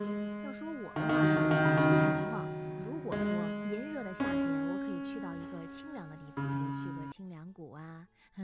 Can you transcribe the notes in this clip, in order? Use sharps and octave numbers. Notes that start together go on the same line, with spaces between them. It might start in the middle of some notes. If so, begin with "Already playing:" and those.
Already playing: G#3
D#3
D#3
F#3
D#3
D#3
C#3
D#3
F#3
G#3
C#4
C#3